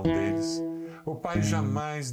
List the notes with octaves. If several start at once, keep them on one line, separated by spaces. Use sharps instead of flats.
E3
G#2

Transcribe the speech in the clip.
um deles? O pai jamais